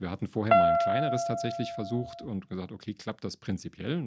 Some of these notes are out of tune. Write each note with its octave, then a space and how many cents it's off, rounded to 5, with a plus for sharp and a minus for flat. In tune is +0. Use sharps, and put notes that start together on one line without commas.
F5 -40